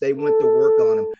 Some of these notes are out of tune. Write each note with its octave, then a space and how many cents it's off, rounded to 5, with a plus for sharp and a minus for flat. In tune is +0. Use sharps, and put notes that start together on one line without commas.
A4 +0